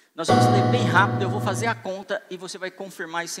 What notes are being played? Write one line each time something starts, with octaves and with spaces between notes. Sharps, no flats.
A#1 G#2 B2 F#4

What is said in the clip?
Nós vamos ler bem rápido, eu vou fazer a conta e você vai confirmar isso